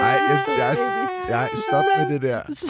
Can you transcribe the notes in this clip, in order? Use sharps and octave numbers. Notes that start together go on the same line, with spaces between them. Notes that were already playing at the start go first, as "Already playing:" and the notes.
Already playing: G4
A4
G4
F#4
A4
G5